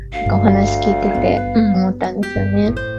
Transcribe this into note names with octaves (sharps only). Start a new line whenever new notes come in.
D2 F5